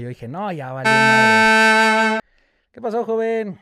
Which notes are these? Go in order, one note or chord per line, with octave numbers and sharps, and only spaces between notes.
A3